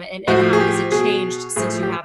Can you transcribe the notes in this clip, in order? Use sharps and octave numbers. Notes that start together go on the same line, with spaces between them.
A2 F3 F#4
G#4
G4
B2 G#4
A2 F3 G#4
G4